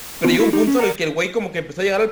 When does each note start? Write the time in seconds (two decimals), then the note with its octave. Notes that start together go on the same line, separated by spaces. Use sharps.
0.24 B3 C4 F4
0.39 E4 F#4 A4
0.53 D#4 G4
0.67 C#4
0.79 A#4 D5 F#5 A#5